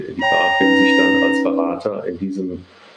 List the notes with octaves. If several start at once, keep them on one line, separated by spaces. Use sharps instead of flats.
C#5 G5 A#5 B5
C#4 D#4 B4